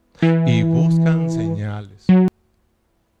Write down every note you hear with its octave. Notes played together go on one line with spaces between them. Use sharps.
E3
F#3